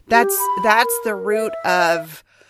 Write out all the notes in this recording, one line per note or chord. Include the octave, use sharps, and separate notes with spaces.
G4
B5
A#4
E5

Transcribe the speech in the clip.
that's that's the root of